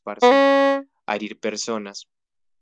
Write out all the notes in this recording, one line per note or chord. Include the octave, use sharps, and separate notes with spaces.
B3
C#4